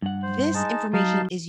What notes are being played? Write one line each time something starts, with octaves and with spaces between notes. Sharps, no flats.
G2 F#5
C5
G#3 D#4 A5
F#3 D#4 F5 A5